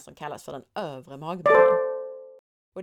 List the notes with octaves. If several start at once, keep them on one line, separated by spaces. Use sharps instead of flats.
A4 C5 D5